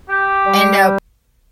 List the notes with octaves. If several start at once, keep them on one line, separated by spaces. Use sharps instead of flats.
G4
G3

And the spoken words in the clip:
end up